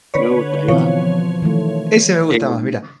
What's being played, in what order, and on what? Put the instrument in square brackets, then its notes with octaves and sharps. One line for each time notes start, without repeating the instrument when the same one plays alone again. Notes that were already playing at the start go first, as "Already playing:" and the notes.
[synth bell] D3 B4 C#5
[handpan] B2 E3 C4 [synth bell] F3 C#5
[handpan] D#3 E3 A3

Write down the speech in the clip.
Me gusta, ahí va. Ese me gusta eh, más, mira.